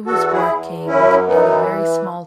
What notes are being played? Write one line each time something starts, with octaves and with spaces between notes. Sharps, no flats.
E2 F#4 A4
F#4
E4 G#4
E2
F#2 C#4 E4
E3 B3 D#4